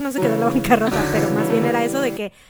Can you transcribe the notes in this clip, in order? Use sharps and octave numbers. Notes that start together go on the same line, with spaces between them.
F#3
C#3 E3
D3 F#3
C#3 E3
C#3 E3
A3
E3 G3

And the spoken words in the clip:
no se quedó en la bancarrota, pero más bien era eso de que